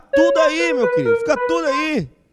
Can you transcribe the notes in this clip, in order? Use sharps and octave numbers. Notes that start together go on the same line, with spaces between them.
C#5
C5
B4
B4
A#4
B4
C5